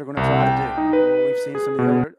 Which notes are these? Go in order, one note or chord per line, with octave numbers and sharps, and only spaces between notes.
C2
G5
D#4
B4
G#4
B2